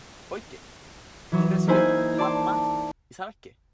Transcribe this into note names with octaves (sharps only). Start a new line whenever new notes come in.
E3 F#3
A#3 D#4 E4 C5 G#5
D5 A5 C6